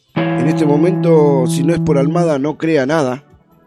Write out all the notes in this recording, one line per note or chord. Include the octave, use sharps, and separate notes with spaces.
E3 E4 C#5 F5